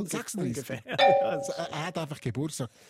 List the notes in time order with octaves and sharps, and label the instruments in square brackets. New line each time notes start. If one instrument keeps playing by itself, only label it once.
[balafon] C#5 D5 F#5 G5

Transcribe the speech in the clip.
un- 36. Ungefähr. Ja, Also, er, hat einfach Geburtstag.